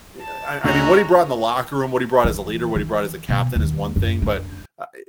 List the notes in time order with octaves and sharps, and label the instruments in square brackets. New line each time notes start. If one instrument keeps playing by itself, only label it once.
[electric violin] A5
[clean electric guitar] D2 D3 [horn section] C#4 F#4 [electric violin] D#5 A#5
[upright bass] E3
E3
B2
D#2
F#2
D4